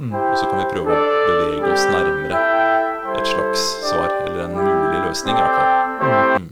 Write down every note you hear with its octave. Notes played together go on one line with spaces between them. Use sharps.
E4 G4 C5 G5
D4 A4 D5
G3 C4 G4
E4 A4 E5 G5
G3 E4 A4 C5
D4 G4 D5 G5
G3 E4 G4
C4 A4 D5 G5
A3 C4 E4 G4 C5